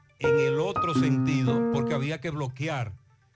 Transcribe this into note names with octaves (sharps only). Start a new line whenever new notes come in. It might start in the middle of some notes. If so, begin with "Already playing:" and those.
A#4
D#6
C3
A#3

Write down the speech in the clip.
en el otro sentido porque había que bloquear